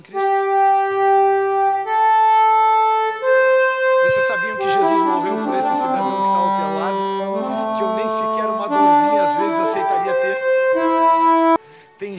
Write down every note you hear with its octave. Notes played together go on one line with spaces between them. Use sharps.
G4
A4
C5
G4
E4
D4
A3
D4
C4
D4
C4
G3
A3
C4
A3
D4
D4
E4
A4
G4
C5
C5
E4